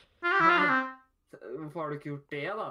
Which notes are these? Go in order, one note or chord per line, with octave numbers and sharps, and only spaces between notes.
F4
G4
E4
F4
D4
C4